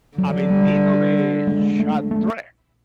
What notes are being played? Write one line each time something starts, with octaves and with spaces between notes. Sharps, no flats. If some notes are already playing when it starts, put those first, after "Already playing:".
D3 F#3
G3
G#3
A3
A3